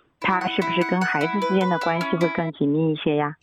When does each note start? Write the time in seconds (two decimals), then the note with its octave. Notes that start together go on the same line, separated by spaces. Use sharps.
0.22 E4
0.41 F#5
0.62 E4
0.81 F#5
1.01 F#5
1.21 E4
1.42 B4
1.61 B4
1.81 E4
2.01 C#4
2.21 E4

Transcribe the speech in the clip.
他是不是跟孩子之间的关系会更紧密一些呀？